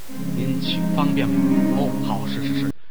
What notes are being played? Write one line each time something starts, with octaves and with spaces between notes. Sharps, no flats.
C#3 F3 G#3 C4
C4
C3 F3 G#3 D#4
C#4
C3 G3 C#4
D#4
C#3 G#3
C#3 G#3 C4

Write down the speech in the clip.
您请方便吧？”哦，好，是是是，